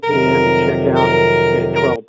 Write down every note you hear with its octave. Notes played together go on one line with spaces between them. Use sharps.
F2 C3 D#3 F#3 A#4
A#4
A#4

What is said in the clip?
p.m. and check out at 12